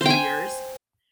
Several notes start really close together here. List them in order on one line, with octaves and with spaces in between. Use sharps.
C5 G5 G#5